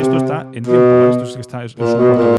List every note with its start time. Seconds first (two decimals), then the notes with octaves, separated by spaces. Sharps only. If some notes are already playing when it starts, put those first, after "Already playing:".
Already playing: C3
0.67 B2
1.79 A#2
1.98 B2
2.16 A#2